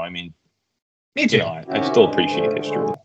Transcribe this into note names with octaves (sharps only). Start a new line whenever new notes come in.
C3 D#3 C#4 E4 F#4 G4
G2 G#3
A2 D3 F3 A3
D3 G#3 A3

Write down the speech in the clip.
I mean, Me you too. know, I, I still appreciate history.